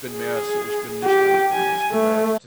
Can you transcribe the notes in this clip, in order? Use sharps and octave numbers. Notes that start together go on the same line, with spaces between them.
G#4
G4
G#5
A3